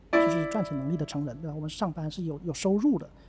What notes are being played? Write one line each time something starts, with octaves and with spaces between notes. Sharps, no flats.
E4 D5